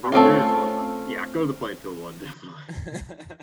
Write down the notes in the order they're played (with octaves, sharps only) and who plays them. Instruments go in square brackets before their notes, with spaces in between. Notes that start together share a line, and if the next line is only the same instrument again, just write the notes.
[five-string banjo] A3 C4 C#4 F4